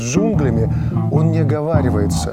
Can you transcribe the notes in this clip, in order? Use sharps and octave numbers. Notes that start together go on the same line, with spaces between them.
F3 D4
A#1 D#2 A2 D3
A2 E3 F3
A2 D#3
A1 F2 D#3 C4
A1 D#2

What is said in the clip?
джунглями, он не оговаривается